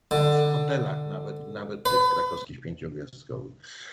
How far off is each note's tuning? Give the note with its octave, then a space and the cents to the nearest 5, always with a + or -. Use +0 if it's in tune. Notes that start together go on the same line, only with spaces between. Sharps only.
D3 +15
B4 +30